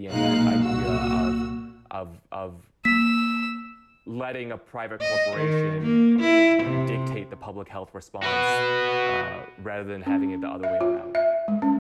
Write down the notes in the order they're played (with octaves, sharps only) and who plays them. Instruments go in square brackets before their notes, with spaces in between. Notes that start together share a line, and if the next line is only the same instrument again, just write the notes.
[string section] B1 A#2 G#3 D#4 F5 F#6
C2 A#2 F#4 E6
[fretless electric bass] A#3 [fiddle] E6 [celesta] B6
[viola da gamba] D#5
D#3
A#3
E4
C3
[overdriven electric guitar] F#4 B4
[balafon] C#4
E5
F4
E5
G#3
C#4